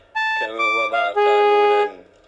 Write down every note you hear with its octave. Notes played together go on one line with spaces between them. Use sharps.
A5
D6
F5
G#4